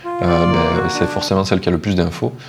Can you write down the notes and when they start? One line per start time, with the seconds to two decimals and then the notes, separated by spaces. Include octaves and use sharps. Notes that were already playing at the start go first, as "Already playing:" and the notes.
0.05 F4
0.27 D5
0.50 A#3
0.73 F#4
0.95 D4